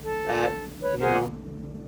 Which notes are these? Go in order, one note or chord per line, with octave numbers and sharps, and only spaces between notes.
A4
B4 C#5
G#4 A#4 C5 F#5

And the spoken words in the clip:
that, you know,